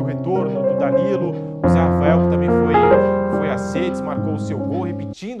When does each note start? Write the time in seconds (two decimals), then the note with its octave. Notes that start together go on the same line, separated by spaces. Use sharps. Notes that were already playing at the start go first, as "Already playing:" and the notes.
Already playing: C3 C#4
0.36 G3 A#4
0.55 C#5
0.64 C5
0.78 C#4
0.92 C5
1.21 D#3
1.64 F2
2.06 F3
2.48 A#3
2.74 G#4
2.83 A#4
2.91 G3 C5
3.33 G3
3.75 C4
4.17 G#2
4.59 C#4